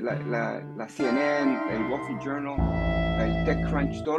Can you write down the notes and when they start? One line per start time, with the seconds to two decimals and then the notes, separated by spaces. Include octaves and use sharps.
0.10 D3
1.00 D4 D#4 E5 F5 G5 C6
1.70 C2
2.58 A1 F2 E5